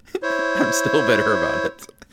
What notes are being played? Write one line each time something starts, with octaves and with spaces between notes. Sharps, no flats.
E4 C5 C#5